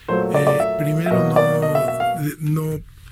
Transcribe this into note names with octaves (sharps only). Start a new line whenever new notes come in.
A#2 F#3 A3 C5
D5
D5
E5
E5
B2 F#3 A#3 D#5
D5
D#5
E5
E5
F5